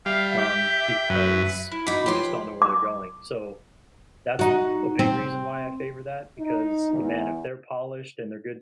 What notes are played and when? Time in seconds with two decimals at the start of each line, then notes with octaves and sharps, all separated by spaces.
0.06 G3 E5 F5
0.38 G4 G5
1.10 F#2 B4
1.72 E4
1.87 D#4 F#4 B5 D6
2.06 F3 G4 B4 C#5 C6
2.62 D6
4.39 D#4 F#4
4.99 C4
6.40 D#4
6.92 E2